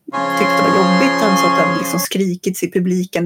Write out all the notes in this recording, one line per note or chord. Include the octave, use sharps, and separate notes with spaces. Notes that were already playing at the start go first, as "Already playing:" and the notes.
C#3 F3 C#5 G#5 C6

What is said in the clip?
tyckte att det var jobbigt. Han sa att det hade liksom skrikits i publiken.